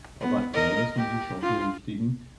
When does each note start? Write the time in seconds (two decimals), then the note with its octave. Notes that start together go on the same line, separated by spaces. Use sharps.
0.20 B3
0.53 A#4 D#5
0.96 G4
1.41 F4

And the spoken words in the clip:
Aber eines muss ich schon berichtigen.